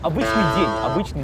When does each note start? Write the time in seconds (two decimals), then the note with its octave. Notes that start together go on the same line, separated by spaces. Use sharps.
0.21 A2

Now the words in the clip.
обычный день, обычный